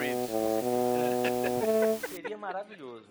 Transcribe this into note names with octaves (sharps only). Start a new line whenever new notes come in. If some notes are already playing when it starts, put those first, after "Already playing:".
Already playing: B2
A2
B2
A3